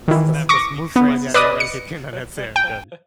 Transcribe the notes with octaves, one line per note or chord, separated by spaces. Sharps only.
D#3 E3
C#6 D6 A#6
B3
B4 D5 D#5 D#6
C#7
G5